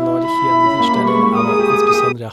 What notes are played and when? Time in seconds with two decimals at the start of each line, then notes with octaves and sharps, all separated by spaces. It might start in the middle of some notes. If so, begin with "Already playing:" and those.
Already playing: E4
0.22 B5
0.51 E4
0.65 C#4
0.80 A#3
0.94 G3
1.08 G#3 C#6
1.22 A#3
1.36 A#4 D#6
1.47 G#4
1.59 G4
1.70 G#4
1.94 G4